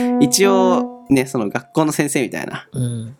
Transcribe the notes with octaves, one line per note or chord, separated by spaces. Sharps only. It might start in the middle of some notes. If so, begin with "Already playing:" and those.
Already playing: B3
B3